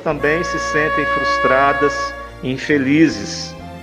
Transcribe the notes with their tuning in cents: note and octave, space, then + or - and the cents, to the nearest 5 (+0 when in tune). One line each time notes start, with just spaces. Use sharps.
C#5 +15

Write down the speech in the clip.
também se sentem frustradas e infelizes.